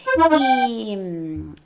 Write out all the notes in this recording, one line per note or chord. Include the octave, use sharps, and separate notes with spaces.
C5
E4
D#4
G5